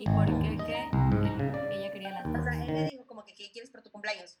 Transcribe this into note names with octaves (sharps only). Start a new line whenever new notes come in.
G#1
D#2
D#5
A#5
C2
G#2
A#5
C#3
D5
G5
D#2
D#3